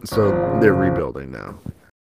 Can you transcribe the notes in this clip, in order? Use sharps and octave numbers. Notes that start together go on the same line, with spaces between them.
G#1
F3
C#3
F3